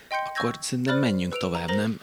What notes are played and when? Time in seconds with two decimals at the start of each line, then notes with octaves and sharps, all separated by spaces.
0.11 D#5 G5 C6 G6 C#7
0.35 C#6 E6 G6 G#6 A#6
0.88 C5 D5 B5 F6 F#6 A6
1.32 B4 E6 D7 F7
1.55 A#5
1.68 A#4 C5 A#5 A#6 F#7